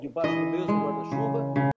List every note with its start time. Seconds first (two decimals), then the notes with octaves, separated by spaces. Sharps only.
0.24 E3 D#5
0.68 G#3
1.12 C#3
1.56 C#3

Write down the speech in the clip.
debaixo do mesmo guarda-chuva